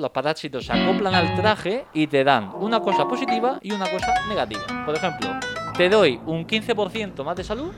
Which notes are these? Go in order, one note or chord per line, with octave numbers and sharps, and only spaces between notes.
F#3 A#3 C#4 E4 F#4
F2 G#2 F#3 E4 G#5
D#3 F3 G3
C#4 F#4 D5 A#5
E4 F#5
F#3 F#5
A#4
D#4
F#5
C#5
D5
B3
F#5
C4
B4
E5
C4
D5